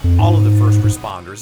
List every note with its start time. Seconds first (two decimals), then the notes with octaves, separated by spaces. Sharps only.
0.04 F2
0.19 G#2
0.84 G#2